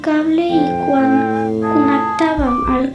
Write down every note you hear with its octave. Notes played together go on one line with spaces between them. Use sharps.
F2 G5
A2 C4
G#4 A5
D6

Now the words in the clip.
cable i quan connectàvem el